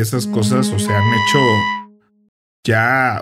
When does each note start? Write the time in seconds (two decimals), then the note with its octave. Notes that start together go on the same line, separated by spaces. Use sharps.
0.15 G#3
0.88 B5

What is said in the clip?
esas cosas, o sea, han hecho ya,